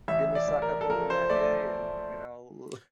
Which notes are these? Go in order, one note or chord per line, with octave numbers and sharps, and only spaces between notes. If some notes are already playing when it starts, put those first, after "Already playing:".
A1 E5
D5
A1
A#4
A4
F3 A#4
C5
A3 D5